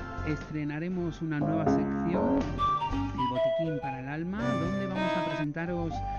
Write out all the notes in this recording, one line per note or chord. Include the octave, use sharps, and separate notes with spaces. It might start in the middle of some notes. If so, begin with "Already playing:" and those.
G#1
C#2
F#1
D6
A#5
C#4
B5
E5
B4
G#5
C3 D5
D#4 E4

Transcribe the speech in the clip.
estrenaremos una nueva sección, el botiquín para el alma, donde vamos a presentaros